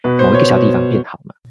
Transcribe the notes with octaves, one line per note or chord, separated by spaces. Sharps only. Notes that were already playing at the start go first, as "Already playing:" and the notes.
B2 B4
C5
C#5
B2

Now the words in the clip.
某一个小地方变好嘛。